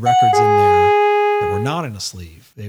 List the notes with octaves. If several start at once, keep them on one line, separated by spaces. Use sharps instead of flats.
F#5
G#4